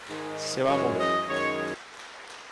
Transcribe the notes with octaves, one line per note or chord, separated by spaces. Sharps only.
G#2 D#3 G#3
F#2 E3 G#3 C#5
D#5
F#2 D#3 G#3 C#5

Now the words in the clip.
se va a mover.